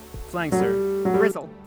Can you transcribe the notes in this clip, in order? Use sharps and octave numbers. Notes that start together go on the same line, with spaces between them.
F#3
G3
F#3
G3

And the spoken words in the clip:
Flankster, Grizzle.